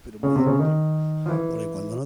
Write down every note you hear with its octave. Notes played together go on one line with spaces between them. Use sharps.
C#3
C3
C#3
D#3
F3
E3